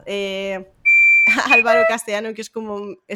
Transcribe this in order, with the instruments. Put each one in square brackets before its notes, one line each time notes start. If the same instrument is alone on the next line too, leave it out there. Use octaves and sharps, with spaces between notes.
[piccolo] D7
D#7
E5